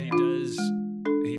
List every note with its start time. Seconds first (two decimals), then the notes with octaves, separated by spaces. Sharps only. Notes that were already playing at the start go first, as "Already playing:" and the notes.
Already playing: E3
0.11 D4 F4
0.58 G#3
1.05 D4 A4